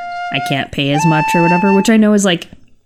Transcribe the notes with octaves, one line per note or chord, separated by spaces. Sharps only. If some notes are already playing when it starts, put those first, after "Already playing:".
Already playing: F5
G5
A5